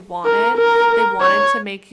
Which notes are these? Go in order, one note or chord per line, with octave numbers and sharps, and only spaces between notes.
A#4
A#4
C#5